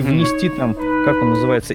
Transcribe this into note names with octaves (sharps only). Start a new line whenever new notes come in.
D#4 C#5
D#4 B4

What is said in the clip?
Мгм. внести там, как он называется,